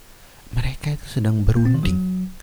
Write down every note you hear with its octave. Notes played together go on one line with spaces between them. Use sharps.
A#3
C4
D#3
F#3